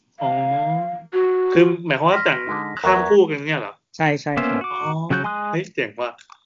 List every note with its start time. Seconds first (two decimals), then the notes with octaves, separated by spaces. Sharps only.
0.19 F5
1.13 F#4
2.12 C6 F6 A#6 B6
2.47 D3 G#3 D#4
2.84 E2 A#4 A#5 C#6 F#6 G#6 A#6
4.37 A#3 B3 C#4 C5 E5
4.61 F#4 D6
5.10 C#3 F#3 F#4 F#6 G6
5.24 G#3 G#5 C6 D#6 F#6